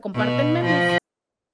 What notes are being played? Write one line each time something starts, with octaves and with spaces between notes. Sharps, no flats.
B2
F3